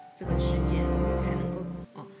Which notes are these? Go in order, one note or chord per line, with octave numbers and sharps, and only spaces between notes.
C2 D3 F3